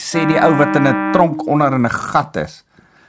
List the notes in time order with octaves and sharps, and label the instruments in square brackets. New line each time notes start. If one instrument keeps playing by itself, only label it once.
[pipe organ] G3 [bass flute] D#4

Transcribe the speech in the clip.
Sê die ou wat in 'n tronk onder in 'n gat is.